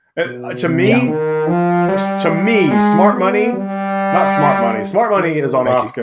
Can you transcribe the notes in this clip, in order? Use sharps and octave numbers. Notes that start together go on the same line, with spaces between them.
B2
C3
D#3
F3
G3
G3
G#3
B3
G3
D#3